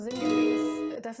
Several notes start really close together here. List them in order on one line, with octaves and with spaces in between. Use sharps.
B4 F4 D#4 E5 G#4